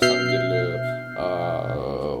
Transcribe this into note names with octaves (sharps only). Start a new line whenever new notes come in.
B2 E5 F6 G6 C7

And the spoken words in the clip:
самом деле э,